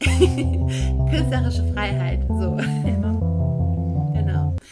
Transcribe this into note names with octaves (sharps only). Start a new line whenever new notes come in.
E2 C4
B2
E2
C3
C2
C3
C3 B3
E2
E2
C2
C3
C2
E2 A3
D3
D3
F2 G3
F2 A3
F2 E3
C3
F2
F2
D3
F2
D3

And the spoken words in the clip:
Künstlerische Freiheit, so. Immer. Genau.